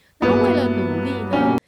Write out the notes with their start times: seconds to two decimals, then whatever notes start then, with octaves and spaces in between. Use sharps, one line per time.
0.22 G2 F#3 A#3 B3 E4 B4
1.33 B2 G3 A#3 C#4